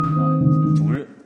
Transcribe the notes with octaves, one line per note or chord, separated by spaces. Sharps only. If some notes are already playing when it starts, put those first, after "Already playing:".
Already playing: D#3 D#6
C4
D#3
D#3